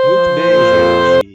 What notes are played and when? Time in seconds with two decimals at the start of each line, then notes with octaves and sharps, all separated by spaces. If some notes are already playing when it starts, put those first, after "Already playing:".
Already playing: C5
0.13 F3
0.42 A#2
0.70 F2
1.00 C3